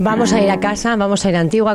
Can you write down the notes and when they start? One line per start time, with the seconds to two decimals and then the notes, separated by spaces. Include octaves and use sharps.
0.09 E2
0.17 G2
0.24 F#2